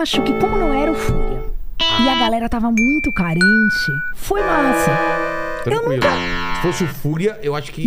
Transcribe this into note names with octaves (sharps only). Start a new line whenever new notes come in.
A1 A4
E4
D7
F#6
E3 B4 C5 D5 D#5 G#5
F2